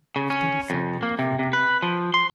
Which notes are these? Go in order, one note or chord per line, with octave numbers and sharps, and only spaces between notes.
C#3
C#4
F2
A#3
C3
C3
B4
F3
C6